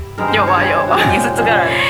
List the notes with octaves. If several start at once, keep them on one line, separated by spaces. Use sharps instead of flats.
G2 D#3 G#3 C4 A#4
C5
C#5
G2 D#3 G#3 C4 C#5
F#4
A#2 F3 G#3 C#4 G4
A#2 F3 G#3 C#4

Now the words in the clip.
有啊有啊，你是这个人，